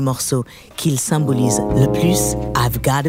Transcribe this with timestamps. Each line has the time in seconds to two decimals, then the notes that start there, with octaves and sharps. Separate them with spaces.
1.15 C#2 G#2
1.69 B1 D4